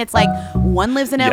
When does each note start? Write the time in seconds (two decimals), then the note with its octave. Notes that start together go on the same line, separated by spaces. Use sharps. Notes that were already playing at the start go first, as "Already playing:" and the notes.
0.15 F2 D#3 F#3 D#5 F#5
0.55 C#2 B2 F#3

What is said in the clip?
It's like one lives in Yes.